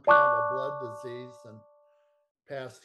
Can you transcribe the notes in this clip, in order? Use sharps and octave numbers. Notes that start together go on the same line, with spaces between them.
D5 A5 C#6 D6 F#6